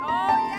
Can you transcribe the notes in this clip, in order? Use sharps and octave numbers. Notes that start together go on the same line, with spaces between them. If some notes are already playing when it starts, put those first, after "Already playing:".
Already playing: C6
A#5
A5